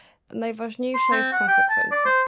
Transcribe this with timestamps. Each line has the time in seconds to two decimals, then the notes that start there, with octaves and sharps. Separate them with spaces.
0.95 C6
1.12 C4
1.33 F#5
1.48 G5
1.70 A5
1.92 D5
2.06 C5